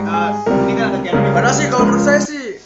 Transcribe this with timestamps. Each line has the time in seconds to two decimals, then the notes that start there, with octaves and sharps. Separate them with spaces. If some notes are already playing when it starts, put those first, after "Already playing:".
Already playing: G#2 G3
0.14 G#4
0.46 C#2 C3 G3 A#4
1.13 C#2 C#3 G3 A#4
1.78 C#2 C#3 F3 G#3 A#4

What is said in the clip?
eh, gini kan ada Keanu nih. padahal sih kan- kalau menurut saya sih